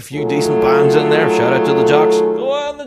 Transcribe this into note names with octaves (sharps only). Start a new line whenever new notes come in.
D#3 F#3 A3 F4 G#4 A4